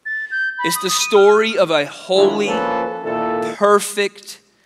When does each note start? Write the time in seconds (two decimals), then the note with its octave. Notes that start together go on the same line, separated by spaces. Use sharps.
0.06 A6
0.31 G6
0.58 B5
0.75 D#6
0.88 D#6
1.00 D#7
1.15 F6
2.15 D#3 F#3 G#3 D4 E4 F4
2.45 F3 A#3 C#4 A4 B4
3.04 A#2 D#3 E4 A4